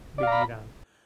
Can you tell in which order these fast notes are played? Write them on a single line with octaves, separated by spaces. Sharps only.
D5 F5 A#5 B5